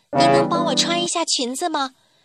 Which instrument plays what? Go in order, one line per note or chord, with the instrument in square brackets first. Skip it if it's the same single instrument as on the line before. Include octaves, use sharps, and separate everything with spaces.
[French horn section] C#3 [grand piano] E3 G3 B3 D4
[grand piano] E3 G3 B3 D4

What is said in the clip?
您能帮我穿一下裙子吗？